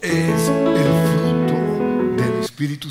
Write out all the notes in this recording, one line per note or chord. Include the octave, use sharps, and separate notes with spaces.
E3
A3
C#4
E4
E3
A3
B3
F#4
G#3
B3
F#3
A3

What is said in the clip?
es el fruto del Espíritu